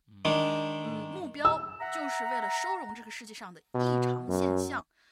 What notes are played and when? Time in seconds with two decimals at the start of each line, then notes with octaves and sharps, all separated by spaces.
0.25 D#3 G#3 D4
1.45 E6
1.80 E5 F#5 A#5
3.75 B2
4.29 F#2